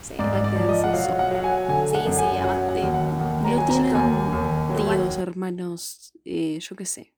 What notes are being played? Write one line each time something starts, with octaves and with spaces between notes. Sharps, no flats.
G#2 D5
D5
F3
D#5
F#5
F#3 F5
F#5
F#3 F#5
G#5
D3 G#5
F#5
F#2
G#5
F#3 F#5
F#5
D#2
F#5
D#2
A#5
F#3 G#5
A#5
D#2 G#5
D#2
F#3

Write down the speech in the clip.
Sí. va a quedarse solo. Sí, sí, además eh, No chico- tienen no tíos, hermanos, eh, yo qué sé.